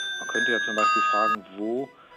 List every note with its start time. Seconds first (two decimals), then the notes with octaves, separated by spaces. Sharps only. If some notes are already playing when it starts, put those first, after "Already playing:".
Already playing: G6
0.35 G#6
0.78 D#6